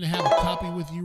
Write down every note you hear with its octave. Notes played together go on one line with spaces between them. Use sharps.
A4
C5
G#5
E5
B4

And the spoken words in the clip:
to have a copy with you